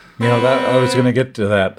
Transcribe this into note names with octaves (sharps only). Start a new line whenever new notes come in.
B3 C4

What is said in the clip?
You know that I was going to get to that.